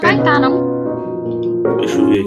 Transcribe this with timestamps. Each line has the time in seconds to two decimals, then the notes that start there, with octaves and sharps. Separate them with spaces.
0.04 B2 C#4
0.18 B3 D#4
0.31 C#4 F4
0.45 B2
0.85 A#2 D#4 F#4
1.05 F3
1.25 A#2
1.45 F3
1.65 A#2 F#4 A#4
1.78 F4 G#4
1.85 F3
1.92 C#4 F4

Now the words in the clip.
vai pergunta. estar, não? Deixa eu ver